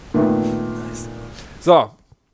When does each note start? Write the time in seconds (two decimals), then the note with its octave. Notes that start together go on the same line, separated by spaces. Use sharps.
0.14 A#2 D#3 A3 B3